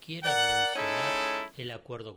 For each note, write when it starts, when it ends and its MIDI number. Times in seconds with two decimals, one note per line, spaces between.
0.24 0.73 70
0.24 0.73 74
0.24 0.73 78
0.76 1.44 56
0.76 1.44 61
0.76 1.44 63
0.76 1.44 64
0.76 1.44 69